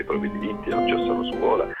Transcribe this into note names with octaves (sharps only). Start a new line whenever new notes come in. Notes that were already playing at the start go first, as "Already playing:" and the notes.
Already playing: G3
G#3
D3
B3 F4 F5
B3
D3 G4 G5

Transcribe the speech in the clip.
i propri diritti, l'accesso alla scuola,